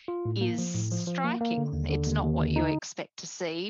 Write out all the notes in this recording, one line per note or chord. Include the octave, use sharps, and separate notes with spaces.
F4
A2
A#3
F3
A2
F3
F3
A#3
A#3
D3
D#2
D3
D#2
D#2
D3
D#4